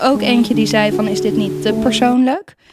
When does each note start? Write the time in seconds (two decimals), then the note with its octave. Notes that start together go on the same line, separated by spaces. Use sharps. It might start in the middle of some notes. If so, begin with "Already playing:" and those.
0.15 G#3
0.53 D3
0.92 F#4
1.30 D3
1.69 A3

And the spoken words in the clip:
ook eentje die zei van, is dit niet te persoonlijk?